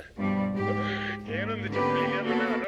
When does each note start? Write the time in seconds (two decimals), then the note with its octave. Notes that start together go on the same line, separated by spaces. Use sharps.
0.16 G2 B2 F3 G3
0.54 G#2 G4
1.24 G#2 A#3
1.68 D3 A#3 B3 C#4 G4 B4
2.23 A#3 B3 F#4 A4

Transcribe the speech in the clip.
que ya no ande chapulineando nada, ¿no?